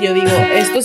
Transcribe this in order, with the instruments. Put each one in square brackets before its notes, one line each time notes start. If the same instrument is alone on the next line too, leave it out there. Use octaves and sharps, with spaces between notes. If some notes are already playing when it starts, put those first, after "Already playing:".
Already playing: [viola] F#4
[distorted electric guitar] D#4